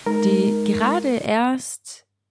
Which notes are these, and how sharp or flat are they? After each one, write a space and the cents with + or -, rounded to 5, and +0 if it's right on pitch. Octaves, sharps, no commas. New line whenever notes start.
G#3 +15 D#4 +0 A#4 +0